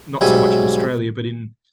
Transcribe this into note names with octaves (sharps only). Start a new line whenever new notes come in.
B1 G#2 G3 C#4 E5 G#5